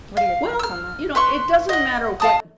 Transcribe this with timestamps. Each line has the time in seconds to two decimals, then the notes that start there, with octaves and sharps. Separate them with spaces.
0.17 F5
0.59 E6 F6
1.15 B4 C6 C#6
1.69 D#5 F#5
2.20 F5 A5 D#6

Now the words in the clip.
What are your well, thoughts on that? You know, it doesn't matter what